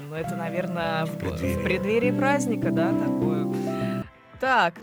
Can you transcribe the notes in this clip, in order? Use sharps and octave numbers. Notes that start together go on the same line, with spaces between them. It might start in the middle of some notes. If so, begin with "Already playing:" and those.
C3 E3 G3 F5
D5
E5
C3 E3 G3 D5
B2 G3 C5
B4
C5
B2 G3 D4
D4
C4
D4
C3 G3 E4
E4
D4
C4
C3 G3 F4
G4
G4
E5
B2 G3 E5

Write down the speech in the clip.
но это, наверное, в, преддверии. в преддверии праздника, да, такое. Так,